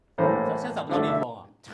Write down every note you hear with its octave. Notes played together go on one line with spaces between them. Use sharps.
A2 E3 A#3 C5
D3 A3 D4
E5